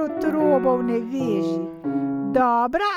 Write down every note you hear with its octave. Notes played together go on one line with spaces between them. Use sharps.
D4
E4
F#4
G3 G4
F#3 F#4
E3 E4
C#3 C#4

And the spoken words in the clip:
otrobov ne veži, dobra